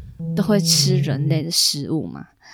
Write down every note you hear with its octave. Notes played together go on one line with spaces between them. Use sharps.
E3
E3
C#3
C#3
C#3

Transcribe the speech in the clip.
都会吃人类的食物吗？